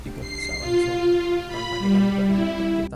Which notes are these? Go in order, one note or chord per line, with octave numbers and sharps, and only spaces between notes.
C7
F4
B5
G3
E4